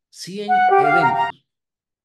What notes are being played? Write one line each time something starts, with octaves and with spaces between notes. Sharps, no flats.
F#5
G4
F5
A#5
A#5